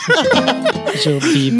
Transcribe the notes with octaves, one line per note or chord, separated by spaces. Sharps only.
C5
E3 A3 C4 D#5
E3 A3